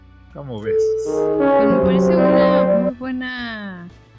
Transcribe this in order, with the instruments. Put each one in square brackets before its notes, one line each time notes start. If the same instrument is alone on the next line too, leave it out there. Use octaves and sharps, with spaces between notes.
[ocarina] A4
[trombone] D#3 [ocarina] G#4
[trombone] C#4 [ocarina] G#4
[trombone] C3 [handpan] F#3 [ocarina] C5
[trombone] C4 [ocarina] D5